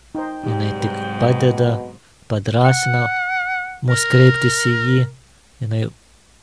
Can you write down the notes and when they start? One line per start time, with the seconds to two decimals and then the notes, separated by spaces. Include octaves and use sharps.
0.15 D#4 C5 G5
0.44 G#2 C3 F#3 G3 D#4 G4
0.80 B4 A#5
1.18 B2
2.65 F#5
3.90 A#4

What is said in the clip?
Jis tik padeda, padrasina mus kreiptis į jį, jinai